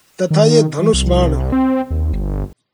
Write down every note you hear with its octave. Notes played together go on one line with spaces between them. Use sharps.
D#3
E3
C2
C4
D#2
G1